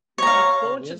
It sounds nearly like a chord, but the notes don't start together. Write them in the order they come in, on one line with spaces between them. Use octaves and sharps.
C#5 A#5 F5